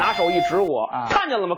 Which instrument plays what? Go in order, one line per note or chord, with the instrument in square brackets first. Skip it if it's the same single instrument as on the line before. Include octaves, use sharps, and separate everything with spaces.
[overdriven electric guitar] F5